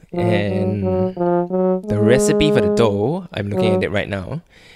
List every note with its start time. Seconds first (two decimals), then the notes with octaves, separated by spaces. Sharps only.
0.14 F3
0.48 F#3
0.82 F#3
1.17 F3
1.50 F#3
1.85 G#3
3.54 F#3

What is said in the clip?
And the recipe for the dough, I'm looking at it right now,